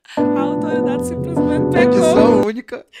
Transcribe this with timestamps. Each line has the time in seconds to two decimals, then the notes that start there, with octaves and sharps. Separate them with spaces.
0.17 A2 B3 D4
0.38 F3
0.57 A2
0.71 B3
0.77 F3
0.84 B3
0.97 F2
1.17 C#3 F#3
1.36 F2 B3 D4
1.56 C#3 F#3
1.76 A2 B3
1.96 F#3
2.16 A2 B3 D4